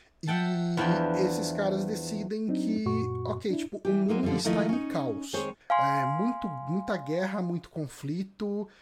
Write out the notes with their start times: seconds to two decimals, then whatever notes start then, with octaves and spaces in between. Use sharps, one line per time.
0.27 E5 F#5 G5 A5
0.77 E2 E3 F3 D4 G5
2.48 F#3 C4 D4 D#4
2.85 F#2 A#2 F#4 C#6
3.50 D4 E4
3.85 E3 G4
4.08 F#3 G#3 A#3 D#4
4.23 B2 D3 F3 G3 G#3
4.44 D#3 F3 A3 E4 D#5
4.69 C#4 D#4
5.33 D#3 G#3 C4 G#4 C5 C#5
5.70 F5 G#5 C6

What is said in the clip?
E esses caras decidem que, ok, tipo, o mundo está em caos. É, muito, muita guerra, muito conflito.